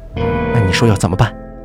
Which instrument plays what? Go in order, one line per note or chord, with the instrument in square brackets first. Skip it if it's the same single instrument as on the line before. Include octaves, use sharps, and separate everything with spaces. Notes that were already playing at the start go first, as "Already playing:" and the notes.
[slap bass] E1 A2 [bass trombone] A#3 [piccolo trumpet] B4